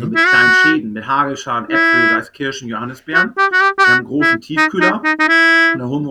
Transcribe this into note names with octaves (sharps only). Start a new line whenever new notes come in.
E4
F#4
E4
F#4
G4
F#4
G4
G4
F#4
E4
D#4
D#4
D#4
D#4
E4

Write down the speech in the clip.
So mit kleinen Schäden, mit Hagelschalen, Äpfel, sei es Kirschen, Johannisbeeren. Wir haben einen großen Tiefkühler und da holen wir